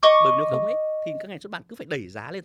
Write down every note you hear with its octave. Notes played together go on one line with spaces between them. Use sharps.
D#5 C#6 D6